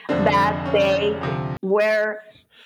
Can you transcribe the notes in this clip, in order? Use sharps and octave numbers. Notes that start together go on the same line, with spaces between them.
F1 F2 D3 C4 D4
C#4
D2 C3 F3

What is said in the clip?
that they were